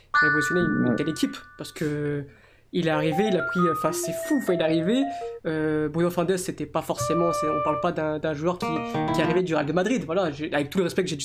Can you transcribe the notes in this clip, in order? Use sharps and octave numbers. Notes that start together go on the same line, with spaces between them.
D6 F#6 A6
C5
G5
E5
F6
D#6
F4
E5
A#6
E5
D#5
F5
A#4
D5
A#3
D#5
D#3
E4
F3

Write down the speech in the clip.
révolutionner une, ouais. une, telle équipe, parce que il est arrivé, il a pris, enfin c'est fou, enfin il est arrivé, euh, Bruno Fernandes c'était pas forcément, on parle pas d'un joueur qui, qui est arrivé du Real de Madrid, voilà, avec tout le respect que j'ai du